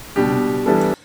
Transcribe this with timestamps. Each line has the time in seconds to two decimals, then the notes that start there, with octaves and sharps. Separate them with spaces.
0.16 B2 G3 D4 G4
0.66 E3 G3 B3 D4 A4